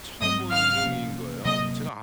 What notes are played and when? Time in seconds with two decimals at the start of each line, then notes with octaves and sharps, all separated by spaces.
0.21 G#2 F#3 C4 D#5 D#6
0.52 F5 F6
0.83 C3 F3 A#3 C#4
1.45 C3 F#3 A#3 D#5 D#6